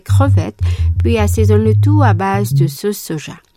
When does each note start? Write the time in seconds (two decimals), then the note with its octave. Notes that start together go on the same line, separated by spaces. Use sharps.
0.09 G2
0.26 G2
0.61 F2
0.78 E2
0.96 F2
1.19 F2
1.38 F2
1.42 G2
1.65 G#2
2.34 A#2
2.51 C#3